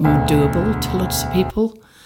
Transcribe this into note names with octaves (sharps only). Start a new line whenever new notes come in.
E1 D2 D3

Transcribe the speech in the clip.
more doable to lots of people.